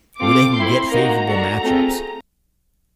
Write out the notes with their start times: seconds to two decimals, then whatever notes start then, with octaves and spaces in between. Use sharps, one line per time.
0.19 C4 F4 A4 D6
0.55 A3 C4 E4 C6
0.91 A#3 D#4 F#4 A#5
1.27 D4 F#4 A4
1.62 A3 C4 F4 G#4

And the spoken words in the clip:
where they can get favorable matchups.